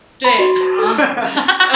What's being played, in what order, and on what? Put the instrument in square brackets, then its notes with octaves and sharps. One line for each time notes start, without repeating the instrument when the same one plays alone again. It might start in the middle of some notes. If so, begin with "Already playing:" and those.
[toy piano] B5
F#4
C5
A4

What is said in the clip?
对， 方